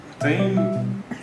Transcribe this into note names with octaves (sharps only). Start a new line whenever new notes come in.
B2 E5
G3 D5
G3 E5
B2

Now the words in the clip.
Tem